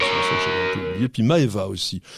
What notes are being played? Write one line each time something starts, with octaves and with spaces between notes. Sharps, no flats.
A#4 C#5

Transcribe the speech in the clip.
c'est pour ça que j'avais un peu oublié. Puis Maeva aussi.